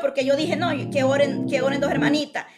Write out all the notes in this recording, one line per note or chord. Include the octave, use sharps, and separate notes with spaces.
C2
A#2 G3
C2
A#2 G3
C3
G3 A#3 E4
C3
G3 A#3 E4
E2
D3 A3 D4